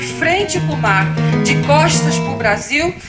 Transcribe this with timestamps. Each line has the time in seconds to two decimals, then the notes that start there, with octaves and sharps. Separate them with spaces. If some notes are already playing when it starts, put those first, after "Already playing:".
Already playing: B2
0.09 A#3
0.25 D#4
0.40 D#4
0.55 D#3
0.71 D#3
0.86 D#3
1.01 D#2
1.17 D#3 A#3
1.32 G#3 B3
1.48 D#3
1.63 D#3
1.78 D#2
1.94 E3 A#3
2.09 E4
2.25 G#2
2.40 E3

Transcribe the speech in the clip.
frente para o mar, de costas para o Brasil,